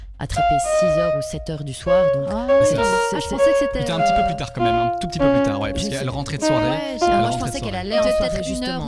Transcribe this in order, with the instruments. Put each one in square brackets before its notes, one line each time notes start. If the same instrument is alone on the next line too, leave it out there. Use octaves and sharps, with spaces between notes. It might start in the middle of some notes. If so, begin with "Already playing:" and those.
[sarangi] F5
D#5
C#5
C#5
A#4
C#5
F5
F4
C#4
D#4
F4
D#5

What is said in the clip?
attrapée 6 heures ou 7 heures du soir. Donc, Ah, C'est oui. ça. Ah, je pensais que c'était. C'était un petit peu euh, plus tard quand même, un tout petit peu plus tard, ouais, parce qu'elle rentrait de soirée. Ouais, Ah, moi, je pensais qu'elle allait en Peut-être soirée une heure justement.